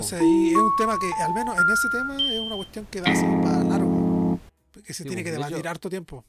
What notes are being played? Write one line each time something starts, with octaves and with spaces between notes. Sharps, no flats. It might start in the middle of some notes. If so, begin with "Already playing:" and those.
E4
C#6
A5
F6
G7
F2 G#2